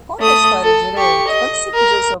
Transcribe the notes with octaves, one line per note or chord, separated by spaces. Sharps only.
A3 D#6
A4
G4 C#6
D#5
A#4